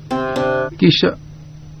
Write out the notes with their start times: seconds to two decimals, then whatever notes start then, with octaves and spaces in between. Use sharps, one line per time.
0.11 C3 C4
0.36 C3 D4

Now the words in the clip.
Kisha